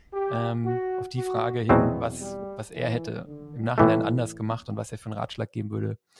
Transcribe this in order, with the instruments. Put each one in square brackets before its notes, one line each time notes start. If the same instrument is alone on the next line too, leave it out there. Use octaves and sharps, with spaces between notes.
[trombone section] G4
F#4
F#4
[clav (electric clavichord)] E2 B2 F#3 C4 [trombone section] B3
[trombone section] G3
E3
D3
[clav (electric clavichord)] A2 E3 A3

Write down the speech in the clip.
ähm, auf die Frage hin, was, was er hätte im Nachhinein anders gemacht und was er für einen Ratschlag geben würde,